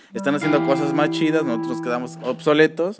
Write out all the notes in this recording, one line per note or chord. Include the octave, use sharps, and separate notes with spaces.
G3
E3 E4 G4 F5